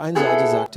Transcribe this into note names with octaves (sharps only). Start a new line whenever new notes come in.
B3 E4 G#4 A4